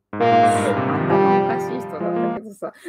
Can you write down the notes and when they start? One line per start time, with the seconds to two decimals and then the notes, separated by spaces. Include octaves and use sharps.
0.13 G#2
0.20 A#2 A#3
0.31 G#2
0.43 G#2
0.54 G2
0.65 G#2
0.77 C3
0.88 D#3
1.00 F3
1.10 F3 G3
2.00 F3 G#3
2.16 A#3